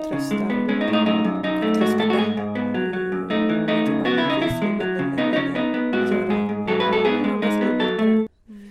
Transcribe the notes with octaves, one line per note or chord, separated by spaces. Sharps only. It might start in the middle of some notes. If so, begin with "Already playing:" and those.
Already playing: D#4
C#3
G#3
B3
G#3 C#4
D#4
A2
D#4
F#2 D#4
F#2
F#2 D#4
A3
G#2 F#4
A3 A4
F#4
G#2 G#4
G#2
B3
F#3
F#3
F#2
A3 D#4
E3
A3 D#4
C#3
B3 F#4
E4
C#3
D#4
E2 E4
G#3
F#3
C#3
B3 D#4
D#4
C#3 C#4
B3 D#4
B3
G#2 F#4
G#3
G#2 G#4
G#2
F#3 A4
B4
G#2
A4
B3 G#4
G#3
G#3 D#4
B3
F#3 A4
A3